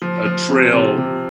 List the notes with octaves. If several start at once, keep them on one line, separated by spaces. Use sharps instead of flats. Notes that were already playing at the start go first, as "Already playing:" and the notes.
F3
F3
C3
C3
C3